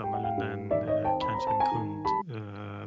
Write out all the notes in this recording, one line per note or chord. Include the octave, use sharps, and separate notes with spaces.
G3 G5
F#5
F5 G5
G2
D#3 D5 E5
C#5 D#5
C4 G5 A5
B5
C4 A#5
A5
G#5 A#5
D#3
G3 A5 B5